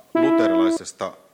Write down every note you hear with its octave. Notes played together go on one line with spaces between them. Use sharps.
E4